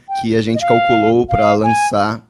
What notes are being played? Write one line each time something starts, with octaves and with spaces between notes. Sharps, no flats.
G5
D#5
F5
F5
G#5